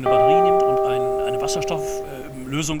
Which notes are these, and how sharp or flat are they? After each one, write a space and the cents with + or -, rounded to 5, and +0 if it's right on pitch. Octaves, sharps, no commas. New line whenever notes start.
G4 +0 D#5 +15